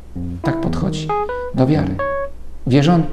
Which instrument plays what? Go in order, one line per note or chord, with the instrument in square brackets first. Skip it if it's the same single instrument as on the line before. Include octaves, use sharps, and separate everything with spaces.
[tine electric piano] F2
E4
E2
D#3
G#4
B4
C4
F#2
C#5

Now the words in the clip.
tak podchodzi do wiary. Wierzą,